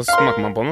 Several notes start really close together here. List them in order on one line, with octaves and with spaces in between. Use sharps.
F5 C6 A#4